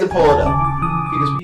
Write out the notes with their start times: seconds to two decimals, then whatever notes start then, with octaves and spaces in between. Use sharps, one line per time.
0.11 D#2 G#5
0.28 A5
0.46 C#3 D6
0.65 D6
0.82 E3 D#6
1.06 D6
1.17 C#3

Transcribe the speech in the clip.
to pull it up Mhm, mhm. because we